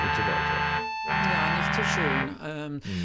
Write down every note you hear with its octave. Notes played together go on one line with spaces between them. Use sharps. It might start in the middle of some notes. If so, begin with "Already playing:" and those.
Already playing: D#2 D3 F3 A5
D2 C3 D#3 G3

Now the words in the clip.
und so weiter. Ja, nicht so schön. Ähm,